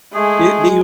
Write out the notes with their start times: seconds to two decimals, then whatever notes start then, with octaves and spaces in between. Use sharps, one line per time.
0.14 G#3 A3 G#4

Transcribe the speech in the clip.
det, det, är ju